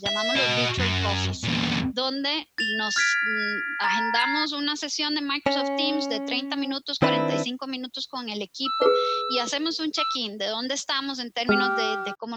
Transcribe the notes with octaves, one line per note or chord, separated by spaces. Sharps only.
E5
F#4 D#5
F#2
E2 A#2
A6 F7
F6 G#6 B6 D7
A#5 A6
G#6 C7
C#4
D#3 C4 D4 E4 B4
E6
G#4 B4
E6
G#3 G4 F6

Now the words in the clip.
llamamos los virtual coffees, donde nos mm, agendamos una sesión de Microsoft Teams de 30 minutos, 40 minutos con el equipo y hacemos un check-in de dónde estamos en términos de, cómo